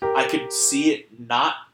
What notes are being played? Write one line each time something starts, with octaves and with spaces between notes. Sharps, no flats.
G4 A#4